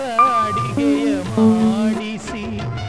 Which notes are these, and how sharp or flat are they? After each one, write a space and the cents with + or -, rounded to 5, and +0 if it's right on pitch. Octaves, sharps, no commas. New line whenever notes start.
D6 +25
C#4 +40
A3 +5